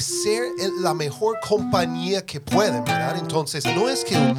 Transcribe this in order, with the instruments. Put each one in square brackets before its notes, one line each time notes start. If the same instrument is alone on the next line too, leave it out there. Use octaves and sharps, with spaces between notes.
[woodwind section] F4
B3
E5
B3
[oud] B3 D4
E3 G4
F4 F#4 A#4
A#3 C4 F4